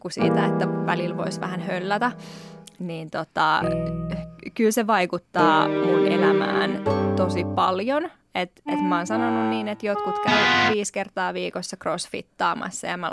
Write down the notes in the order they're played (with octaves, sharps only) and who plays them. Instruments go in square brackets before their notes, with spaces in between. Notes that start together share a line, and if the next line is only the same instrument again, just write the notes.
[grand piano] E3 G3 G#3 A#3
[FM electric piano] B1 E3 F#3 D#5
[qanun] D#3 [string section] G3
[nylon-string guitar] G2 A4 C#5 [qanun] C4 C#6
[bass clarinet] D4
A2
G#4
[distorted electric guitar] B3 F4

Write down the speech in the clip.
kuin siitä, että välillä voisi vähän höllätä. Niin tota, kyllä se vaikuttaa mun elämään tosi paljon. Et, et mä oon sanonut niin, että jotkut käy viisi kertaa viikossa crossfittaamassa ja mä